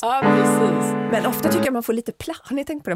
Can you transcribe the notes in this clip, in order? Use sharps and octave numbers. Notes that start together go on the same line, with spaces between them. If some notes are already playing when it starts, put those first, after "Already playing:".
D3 G#3 B3 D4
A2 G#3 C#4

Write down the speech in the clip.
ja, precis. Men ofta tycker jag man får lite platt, har ni tänkt på det?